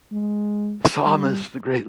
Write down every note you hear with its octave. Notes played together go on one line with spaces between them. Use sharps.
G#3
G3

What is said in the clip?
the psalmists, the great